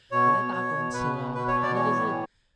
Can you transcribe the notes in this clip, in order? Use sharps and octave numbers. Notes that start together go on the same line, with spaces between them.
B2 C#5
B2
B2 C#5
B2
B2 B4
B2
B2 B4
C#5
B2
D5
E3 C#5
A2